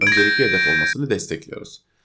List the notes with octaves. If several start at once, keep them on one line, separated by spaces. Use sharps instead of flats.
D7
G#6
A#6
G6